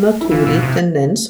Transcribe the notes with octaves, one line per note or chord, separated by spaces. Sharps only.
E4
E3 F4
B2
C3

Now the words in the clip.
naturlig tendens